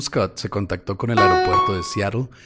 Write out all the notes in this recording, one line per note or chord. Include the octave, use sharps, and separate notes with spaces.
F#4
C#6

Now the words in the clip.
Scott se contactó con el aeropuerto de Seattle